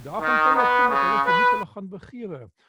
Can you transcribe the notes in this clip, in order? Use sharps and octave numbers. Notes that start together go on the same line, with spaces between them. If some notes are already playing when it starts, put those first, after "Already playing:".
D#3
B3
C#3
B4